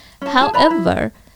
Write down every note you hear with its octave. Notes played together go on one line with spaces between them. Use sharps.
C#4 A5
G#4 A5
B4 D5 A#5 B5
E4